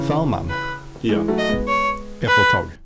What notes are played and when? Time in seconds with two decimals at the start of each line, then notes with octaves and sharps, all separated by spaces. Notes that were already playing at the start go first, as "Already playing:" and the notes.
Already playing: C#3 E3
0.49 B4
1.09 E3 G#3
1.28 F#3 A3
1.38 D#5
1.49 G#3 B3
1.68 C#5
2.28 B4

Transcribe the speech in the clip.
förman ja. efter ett tag.